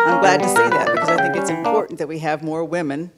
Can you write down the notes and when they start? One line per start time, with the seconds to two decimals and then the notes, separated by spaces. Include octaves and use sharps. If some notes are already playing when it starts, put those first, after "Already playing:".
Already playing: A#4
0.09 A#3 C#4
0.24 D3
0.40 G3 B3
0.56 A#2 A#4
0.72 F#3 C#4 B4
0.87 A#2 D5
0.97 E5
1.02 D4
1.07 A#3 E5
1.18 C#3 G5
1.34 G3 C#4
1.49 E3
1.65 A#3 D4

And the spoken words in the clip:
I'm glad to see that because I think it's important that we have more women